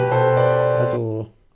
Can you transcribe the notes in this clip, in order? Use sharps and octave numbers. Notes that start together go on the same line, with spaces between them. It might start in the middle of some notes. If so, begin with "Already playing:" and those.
Already playing: B2 G4 B4
A4 C5
B4 D5